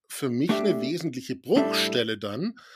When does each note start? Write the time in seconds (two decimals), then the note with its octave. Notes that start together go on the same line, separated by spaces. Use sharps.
0.49 A3 D4 G4 E5
1.56 A2 G3 D4 A4 E5